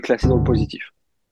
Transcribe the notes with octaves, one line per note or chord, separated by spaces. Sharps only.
C2 G2 D3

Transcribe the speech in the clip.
classer dans le positif.